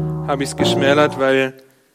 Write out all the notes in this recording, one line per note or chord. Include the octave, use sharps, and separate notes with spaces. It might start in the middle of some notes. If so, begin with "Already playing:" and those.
Already playing: D#2 D#3 F#3
A#1 A#2 F#3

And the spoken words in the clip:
habe ich es geschmälert, weil